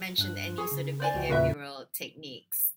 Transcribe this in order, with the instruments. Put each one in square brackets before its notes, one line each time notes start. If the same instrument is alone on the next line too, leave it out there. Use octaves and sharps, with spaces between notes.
[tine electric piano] G2 F#6
[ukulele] G#4 [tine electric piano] C#6
[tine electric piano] C#3
[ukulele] C5 D5 G#5
[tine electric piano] C#2 F#4 G5
[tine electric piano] E2 A#2 C#3 [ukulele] F#4 B4 E5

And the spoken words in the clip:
mentioned any sort of behavioral techniques.